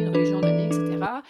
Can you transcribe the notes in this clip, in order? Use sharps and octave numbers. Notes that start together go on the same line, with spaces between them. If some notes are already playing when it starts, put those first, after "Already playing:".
Already playing: E3 D4 A4 B4
D4 B4
E3 D5
D4